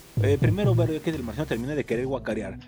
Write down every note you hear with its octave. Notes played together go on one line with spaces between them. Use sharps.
G#2
G2
A#2
G#2
A#2